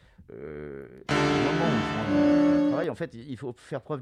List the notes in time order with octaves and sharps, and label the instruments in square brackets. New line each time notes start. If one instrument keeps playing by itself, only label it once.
[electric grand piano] C#2 D3 [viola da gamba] F4 G4 A4
[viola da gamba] E3 A3 A4
[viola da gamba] F3 C#5 [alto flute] D4